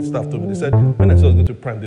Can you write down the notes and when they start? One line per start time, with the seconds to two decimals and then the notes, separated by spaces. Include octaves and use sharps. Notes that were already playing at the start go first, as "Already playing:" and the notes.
Already playing: D3
0.37 F3
0.46 G3
0.55 F3
0.64 C3
0.73 A2
0.82 C3
1.00 G2
1.09 F2